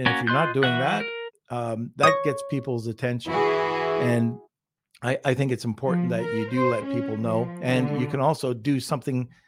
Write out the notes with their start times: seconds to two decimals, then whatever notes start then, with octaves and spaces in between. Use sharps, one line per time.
0.06 A#3 C#4 F#4 C#5
0.27 F4 D#5 C6 F#6 G6
0.63 E3 F#4 E5 F#5 F#6
1.00 A#4
2.03 C#5 D#6 A#6
3.27 E3 E4 F#4 G#4
5.85 F3
6.21 A#4
6.52 C5
6.85 C#4
7.25 F3
7.70 D3